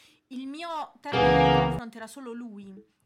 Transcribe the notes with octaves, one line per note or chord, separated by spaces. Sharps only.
C#2 C#3 E3 A#3 B3 G#4